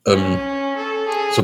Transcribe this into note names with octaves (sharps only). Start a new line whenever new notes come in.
C#4
A4
G#4